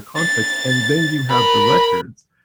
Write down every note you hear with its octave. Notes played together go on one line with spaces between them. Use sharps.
A6
A#4 B5